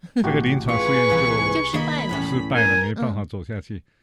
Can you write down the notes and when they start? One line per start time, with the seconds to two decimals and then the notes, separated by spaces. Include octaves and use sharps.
0.24 A1 F#4 G4
0.69 F4 G#4 B4 C#6
1.10 C2 A#2 E3 C4
1.73 D#3 A#3 D#5 B5
2.09 E2 A2 C#4
2.55 A#4 G#5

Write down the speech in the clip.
这个临床试验就 就失败了，失败了，没办法走下去。